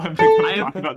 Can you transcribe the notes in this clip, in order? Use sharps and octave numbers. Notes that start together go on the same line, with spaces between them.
A4